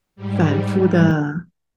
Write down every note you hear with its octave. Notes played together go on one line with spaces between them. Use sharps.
G#2 G3